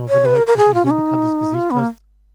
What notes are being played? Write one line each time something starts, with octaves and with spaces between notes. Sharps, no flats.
C#5
B4
A#4
A#4
G#4
F4
C#4
D#4
F4
B3
A#3